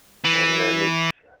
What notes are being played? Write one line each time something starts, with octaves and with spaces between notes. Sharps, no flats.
E3